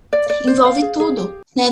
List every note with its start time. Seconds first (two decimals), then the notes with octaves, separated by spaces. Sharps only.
0.13 D5
0.30 D5
0.47 C5
0.65 F5
0.82 G#4
1.00 G#4
1.17 G4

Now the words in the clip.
envolve tudo, né?